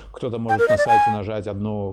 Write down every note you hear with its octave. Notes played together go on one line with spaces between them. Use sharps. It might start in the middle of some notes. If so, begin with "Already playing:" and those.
G5
A#4
D#5
D5
G#5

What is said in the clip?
кто-то может на сайте нажать одну